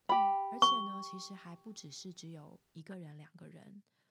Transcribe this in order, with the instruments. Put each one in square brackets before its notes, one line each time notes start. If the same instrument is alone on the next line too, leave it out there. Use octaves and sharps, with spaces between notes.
[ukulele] G4 B5
[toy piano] C#6